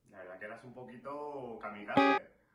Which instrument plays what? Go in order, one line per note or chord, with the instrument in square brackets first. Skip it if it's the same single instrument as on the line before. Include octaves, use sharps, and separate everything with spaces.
[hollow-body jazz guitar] C#4 [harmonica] G4 G#5 D#6